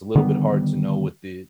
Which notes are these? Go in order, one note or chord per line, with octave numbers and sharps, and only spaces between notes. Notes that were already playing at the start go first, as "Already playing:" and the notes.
D3 D#3 G3 B3